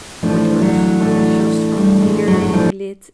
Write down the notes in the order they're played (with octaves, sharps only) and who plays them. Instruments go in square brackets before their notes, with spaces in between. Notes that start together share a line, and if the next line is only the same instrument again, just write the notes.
[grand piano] A2 E3 A3 D4 [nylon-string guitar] F3
[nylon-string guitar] F#3
[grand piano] A2 E3 A3 D4
[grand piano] A2 E3 A3 D4 [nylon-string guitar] G3
[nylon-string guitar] G#3
F#3
F#3
[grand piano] A2 E3 A3 D4 [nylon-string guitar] F3